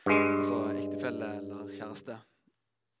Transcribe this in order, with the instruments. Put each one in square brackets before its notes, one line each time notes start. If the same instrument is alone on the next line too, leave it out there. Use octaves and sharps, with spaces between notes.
[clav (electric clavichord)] G2 G#3